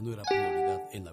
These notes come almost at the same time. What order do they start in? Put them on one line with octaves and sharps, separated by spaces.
G#5 F#5 G4